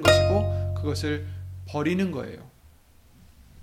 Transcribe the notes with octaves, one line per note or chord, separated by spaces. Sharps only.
F#1 F4 D#5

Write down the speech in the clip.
것이고 그것을 버리는 거예요.